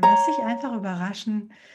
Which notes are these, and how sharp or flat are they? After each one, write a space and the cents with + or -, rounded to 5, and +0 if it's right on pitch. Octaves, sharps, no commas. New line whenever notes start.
C#5 +0 A#5 +0